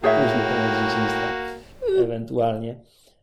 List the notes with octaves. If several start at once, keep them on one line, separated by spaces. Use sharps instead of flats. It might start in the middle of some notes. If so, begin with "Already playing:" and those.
A2 A#3 F#4 G#4 C#5 E5 G5